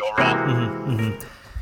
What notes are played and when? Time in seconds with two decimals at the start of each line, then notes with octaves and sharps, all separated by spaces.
0.18 C3 E3 G#3 A#3 C4 F#4
0.99 A#4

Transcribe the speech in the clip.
go wrong. Mm-hmm, mm-hmm.